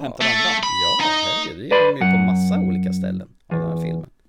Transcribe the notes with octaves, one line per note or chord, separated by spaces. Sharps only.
A3
B5
D#4
B4 D5 B5 C6
F#2 F#5
E2